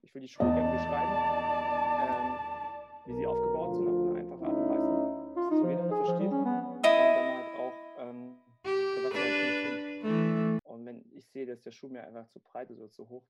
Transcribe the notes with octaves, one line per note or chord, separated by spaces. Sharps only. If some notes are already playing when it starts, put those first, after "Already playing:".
E2 D5 D#5 A5
B1 A#4
D2 F3 F4
D2 C#4 D#4 E4
F4
D#4
F3
F3
G#4
F3
G3
C#4
B3
E4 D#5 D#6
G4
D4 B4
E3 A3